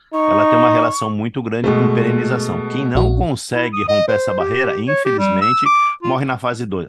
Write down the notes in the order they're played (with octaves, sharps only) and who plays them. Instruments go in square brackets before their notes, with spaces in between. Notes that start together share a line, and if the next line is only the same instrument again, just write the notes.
[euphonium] D#4 [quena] C#6
[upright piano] B2 G#3 A3
[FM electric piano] A#1 F#4
[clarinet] E4
D#6
D#5
C5
G4
C#5
G4
G3
E6
D6
F4